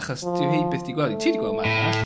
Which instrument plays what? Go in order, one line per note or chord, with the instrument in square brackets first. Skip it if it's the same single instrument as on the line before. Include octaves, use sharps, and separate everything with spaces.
[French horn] F3
A3
[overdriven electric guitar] A2